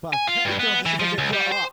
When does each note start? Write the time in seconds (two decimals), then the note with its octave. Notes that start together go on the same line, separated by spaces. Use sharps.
0.13 G#5
0.27 F4
0.45 G2
0.59 B3
0.86 E3
1.00 F3
1.18 C#2
1.33 G3
1.51 C5